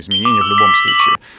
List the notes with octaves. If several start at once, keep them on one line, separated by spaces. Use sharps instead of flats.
G7
D6
E6
B6
B6
F#7
C#6